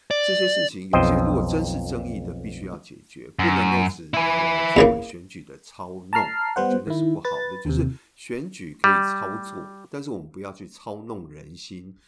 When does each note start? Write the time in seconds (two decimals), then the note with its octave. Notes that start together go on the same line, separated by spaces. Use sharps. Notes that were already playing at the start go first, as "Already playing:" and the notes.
0.11 D5
0.93 B1 F2 C5 D#5 G5
3.39 F#2
4.14 E4 G#5
4.77 E2 C#3 A#3
6.13 A5 A#5 F6 C7
6.56 G3 B3 C5 F#5
6.87 D#3 E4
7.25 B4 A6
7.65 D#2 C3
8.84 G3